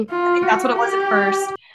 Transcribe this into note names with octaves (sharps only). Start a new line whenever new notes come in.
F4
F#4
G4